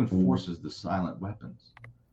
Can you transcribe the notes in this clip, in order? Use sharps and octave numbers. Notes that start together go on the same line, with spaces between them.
F#2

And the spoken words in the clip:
enforces the silent weapons,